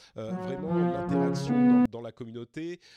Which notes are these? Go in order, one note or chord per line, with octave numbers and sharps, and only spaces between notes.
F#3
F3
C#3
B3